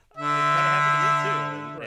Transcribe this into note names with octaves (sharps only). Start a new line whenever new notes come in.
D3 E5